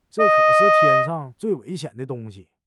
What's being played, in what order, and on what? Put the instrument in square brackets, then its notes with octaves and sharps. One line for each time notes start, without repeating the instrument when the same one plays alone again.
[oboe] D#5